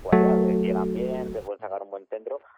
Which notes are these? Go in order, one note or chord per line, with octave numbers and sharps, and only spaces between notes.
F#3 A3